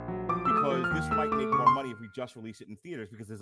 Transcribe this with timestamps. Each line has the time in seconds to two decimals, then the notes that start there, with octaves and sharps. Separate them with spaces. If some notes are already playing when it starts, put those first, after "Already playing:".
Already playing: A#1
0.08 F#3
0.29 F3 D6
0.45 A3 E6
0.57 D#6
0.70 F3
0.84 F6
0.91 D#2
1.11 A3 E6
1.32 A3 D6
1.52 C#3 C#6
1.66 C6